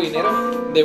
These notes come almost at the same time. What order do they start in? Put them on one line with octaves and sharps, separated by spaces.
A#3 C4 G4 B4